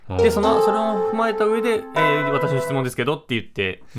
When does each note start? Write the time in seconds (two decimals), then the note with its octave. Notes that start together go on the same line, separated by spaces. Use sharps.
0.19 A#4
0.43 C4 G#4 A4
1.96 B4 C5 E5